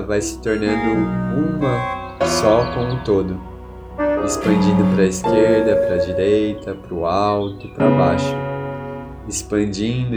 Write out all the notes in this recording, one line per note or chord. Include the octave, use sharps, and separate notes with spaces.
E4
F6
A#3 G#4 A#4 F5
B2 F#3 D#4
C4 C5 C#5
E2 F4 C#5
D4 D#4
C2 G#4
C#3 F3 F#3
F3 A#3 C#5 A5
C#3 B3